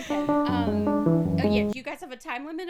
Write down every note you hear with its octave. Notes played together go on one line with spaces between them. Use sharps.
D4
D4
F#2
G#3
D4
E3
F#2
G#3